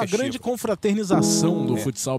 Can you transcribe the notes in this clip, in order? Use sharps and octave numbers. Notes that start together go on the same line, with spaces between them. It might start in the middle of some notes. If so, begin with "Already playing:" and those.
E3 G#3